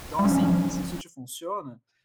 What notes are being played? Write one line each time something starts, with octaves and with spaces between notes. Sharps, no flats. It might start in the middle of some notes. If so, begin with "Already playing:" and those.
G3
C#4
F3
C#4
F3